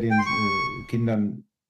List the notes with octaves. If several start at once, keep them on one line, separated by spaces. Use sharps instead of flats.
G5
C6
C#6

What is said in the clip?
den äh, Kindern